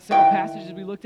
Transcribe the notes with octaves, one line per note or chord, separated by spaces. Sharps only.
D#3 E3 G5